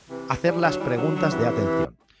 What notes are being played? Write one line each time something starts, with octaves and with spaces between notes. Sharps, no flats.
C3 E3
E3 G3
D3 F#3
E3 G3
D3 F#3
D3 F#3
C3 E3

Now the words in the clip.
hacer las preguntas de atención.